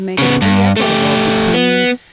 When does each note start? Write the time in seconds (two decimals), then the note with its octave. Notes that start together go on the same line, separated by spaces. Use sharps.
0.18 C#3 B3
0.42 G2
0.76 A3 G4
1.54 B3